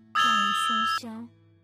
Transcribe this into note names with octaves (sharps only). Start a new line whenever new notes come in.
D#6 E6 G#6 A6 F7 G7